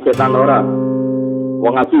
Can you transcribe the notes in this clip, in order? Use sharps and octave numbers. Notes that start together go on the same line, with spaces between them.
C3 G#3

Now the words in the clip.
setan ora? Wong ngaji